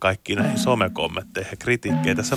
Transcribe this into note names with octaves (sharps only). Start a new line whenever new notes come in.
F#3 A3 B3
D#3 B3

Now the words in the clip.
kaikkiin näihin somekommentteihin ja kritiikkeihin. Tässä